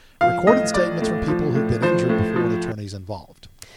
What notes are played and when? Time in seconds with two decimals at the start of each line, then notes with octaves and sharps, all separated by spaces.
0.21 F3 F5
0.47 A2 D#5
0.74 F3 D5
1.02 A2
1.28 F3
1.55 A2
1.82 F3 C5
2.09 A2
2.36 F3